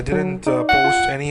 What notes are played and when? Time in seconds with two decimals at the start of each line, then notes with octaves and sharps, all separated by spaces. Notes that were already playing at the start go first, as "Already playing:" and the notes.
0.12 F#3
0.47 D#4 D5
0.69 F#5
0.84 F4